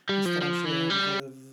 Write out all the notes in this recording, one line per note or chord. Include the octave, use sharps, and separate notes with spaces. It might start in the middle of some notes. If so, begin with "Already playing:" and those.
G3
F3
F3
E3
G3